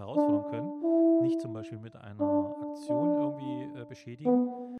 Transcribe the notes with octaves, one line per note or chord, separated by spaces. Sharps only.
D4
E4
D4
D4
B3